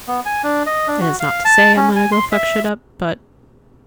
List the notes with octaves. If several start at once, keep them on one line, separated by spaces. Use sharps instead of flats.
B3
G#5
D4
D#5
D4
F#4
F5
A5
C#4
G#5
C6
E5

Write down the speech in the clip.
It is not to say I'm gonna go fuck shit up, but